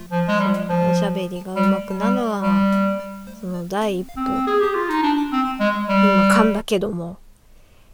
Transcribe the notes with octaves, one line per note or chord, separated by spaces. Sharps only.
F3
G#3
G3
F3
G3
G3
G3
C4
G#4
G4
F4
D#4
D4
C4
G#3
G3